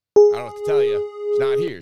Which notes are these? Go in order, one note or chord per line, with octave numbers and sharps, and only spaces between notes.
G#4